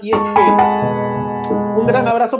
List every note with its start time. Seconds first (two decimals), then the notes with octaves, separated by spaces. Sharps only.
0.13 G#3 A5 C#6
0.36 G#5 B5
0.47 G#3
0.58 F#5 A5
0.82 B2
1.16 B2
1.50 G#3
1.85 B2